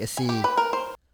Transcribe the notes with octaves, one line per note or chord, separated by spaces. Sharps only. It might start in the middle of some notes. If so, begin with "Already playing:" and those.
G#5
G4
B4
A#4
C5